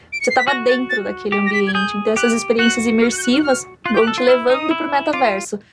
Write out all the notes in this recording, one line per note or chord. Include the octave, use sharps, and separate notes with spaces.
D7
C#7
C7
B6
F#4 A#6
A6
A6
G4
A#6
B6
G#6
G#4 G6
G4 F#6
F#4 F#6
F6
F#6
G6
F#6
F6
F#6
F6
F4 F#6
G6
G4 F#6
A4
F4
E4 F6
D#4 D#6
E4
F4 D6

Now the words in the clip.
Você estava dentro daquele ambiente. Então essas experiências imersivas vão te levando para o metaverso.